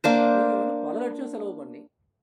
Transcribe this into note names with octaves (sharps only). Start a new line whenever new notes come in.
A#3 D4 C5